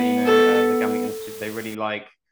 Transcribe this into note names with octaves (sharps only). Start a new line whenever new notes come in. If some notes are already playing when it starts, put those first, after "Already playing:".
Already playing: B3
A4